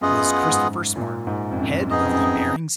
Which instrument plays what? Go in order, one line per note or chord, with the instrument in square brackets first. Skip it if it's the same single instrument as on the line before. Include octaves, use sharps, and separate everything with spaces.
[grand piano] F#2 [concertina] B3 F4 G#4 D#5 F#5
[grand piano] G#2
A#2
G#2
F2
F#2
[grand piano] F2 [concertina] B3 D#4 G#4 D#5
[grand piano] F#2
F2
F#2
F2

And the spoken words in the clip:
was Christopher Smart, head of the Barings